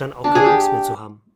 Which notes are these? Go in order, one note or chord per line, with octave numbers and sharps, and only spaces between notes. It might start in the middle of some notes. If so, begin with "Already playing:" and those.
D4
G#4
G4